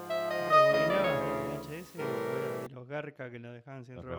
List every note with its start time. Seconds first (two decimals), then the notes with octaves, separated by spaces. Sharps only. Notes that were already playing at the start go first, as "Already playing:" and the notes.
Already playing: G#2 F3
0.09 E5
0.30 D#5
0.51 D#5
0.72 D2 C#3 E3 D#5
0.87 D5
1.02 C#5
1.18 C5
1.97 A2 E3 G3 A#4